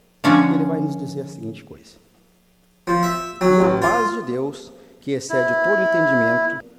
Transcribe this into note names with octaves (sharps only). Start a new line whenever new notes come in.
D3 F3 C#4 D4 G#4
F3
E5
F#3
A1
F4
E4